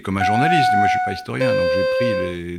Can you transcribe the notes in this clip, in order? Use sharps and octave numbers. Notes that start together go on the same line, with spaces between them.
F#5
C5